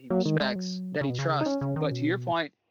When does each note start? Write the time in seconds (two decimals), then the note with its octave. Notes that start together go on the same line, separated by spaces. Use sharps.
0.10 F#3 A#3
0.26 D#3 G#3
0.41 G#3
0.56 F#3
1.01 C#3
1.10 B2
1.19 C#3
1.41 D#4
1.46 C#4
1.61 C#3
1.76 D#3
1.91 B2